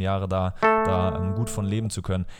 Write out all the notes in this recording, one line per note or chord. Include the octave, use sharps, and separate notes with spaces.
A3 A4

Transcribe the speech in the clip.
Jahre da, da ähm, gut von leben zu können.